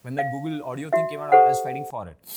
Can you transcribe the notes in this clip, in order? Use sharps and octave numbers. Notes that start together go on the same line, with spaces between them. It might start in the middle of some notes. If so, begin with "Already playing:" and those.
F5
F#4 E5
G4 A4 C5 F#5